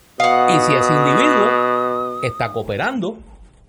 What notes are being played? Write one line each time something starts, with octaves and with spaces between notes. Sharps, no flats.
B2 F5 F#5 D#6